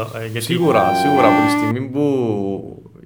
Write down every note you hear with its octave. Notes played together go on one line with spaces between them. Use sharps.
F#2 F4 G5
D4